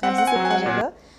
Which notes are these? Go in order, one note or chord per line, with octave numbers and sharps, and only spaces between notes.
C4 F#5
F#5
G#5
F#3
G#5
F#5
A#2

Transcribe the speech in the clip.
réaliser ces projets-là.